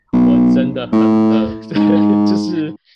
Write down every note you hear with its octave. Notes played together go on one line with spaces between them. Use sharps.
B1
A2
G#2